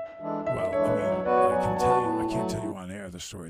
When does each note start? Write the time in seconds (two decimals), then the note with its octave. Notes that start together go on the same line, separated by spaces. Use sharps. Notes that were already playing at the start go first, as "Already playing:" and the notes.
Already playing: E5
0.20 E3 G#3 D4 A4
0.45 F#2 E5
0.60 E5
0.73 E3 G#3 D4 A4 C#5
0.86 B4
0.99 F#3 C#5
1.12 C#5
1.25 B3 F#4 B4 D5
1.37 C#5
1.51 F#3 G#5
1.64 A5
1.77 B3 F#4 B4 A5
1.90 A5
2.04 A2
2.30 F#3 A3
2.55 A2